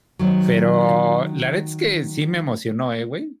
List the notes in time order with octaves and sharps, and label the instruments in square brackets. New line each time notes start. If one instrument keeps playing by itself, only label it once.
[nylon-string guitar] D#3 F#3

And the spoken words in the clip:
Pero la verdad es que sí me emocionó, ¿eh, güey?